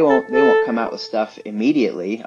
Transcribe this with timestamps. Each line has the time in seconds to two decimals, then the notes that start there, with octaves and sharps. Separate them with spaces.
0.09 A4
0.31 A4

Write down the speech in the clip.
won't they won't come out with stuff immediately.